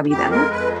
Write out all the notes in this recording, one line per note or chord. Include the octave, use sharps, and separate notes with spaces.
F2 G4
G#3 A#4
F2 B4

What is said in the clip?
vida, ¿no?